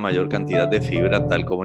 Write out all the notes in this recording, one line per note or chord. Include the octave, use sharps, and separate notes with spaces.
D3
D3
D3 E5
E1
E1 D5
D3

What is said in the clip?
mayor cantidad de fibra, tal como